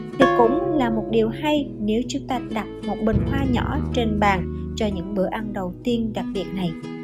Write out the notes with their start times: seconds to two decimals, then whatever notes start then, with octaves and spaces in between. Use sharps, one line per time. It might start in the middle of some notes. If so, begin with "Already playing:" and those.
0.21 F4 C#5
3.13 C2 F#2 A#2 E3
3.74 D#2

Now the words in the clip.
thì cũng là một điều hay nếu chúng ta đặt một bình hoa nhỏ trên bàn cho những bữa ăn đầu tiên đặc biệt này